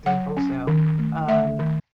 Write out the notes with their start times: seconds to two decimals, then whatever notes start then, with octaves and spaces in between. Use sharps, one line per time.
0.06 F#3 F#5
0.37 C#4
0.67 D#3
0.99 A3
1.28 A3 E5
1.59 D#3